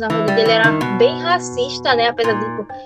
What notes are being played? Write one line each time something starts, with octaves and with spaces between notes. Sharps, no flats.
E3
G3
E3
D#3
B2
A#2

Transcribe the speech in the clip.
Na verdade, ele era bem racista, né? Apesar de, tipo,